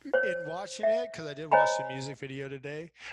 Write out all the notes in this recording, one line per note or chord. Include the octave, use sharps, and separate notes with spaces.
C5 C#5
E5
C5 C#5 D#5 G#5 A#5 B5